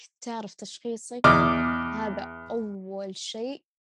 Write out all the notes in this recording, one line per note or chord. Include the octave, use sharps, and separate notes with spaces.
E2 D#5 D6 F6